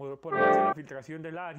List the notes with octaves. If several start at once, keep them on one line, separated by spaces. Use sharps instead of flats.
G2 F3 A3 G4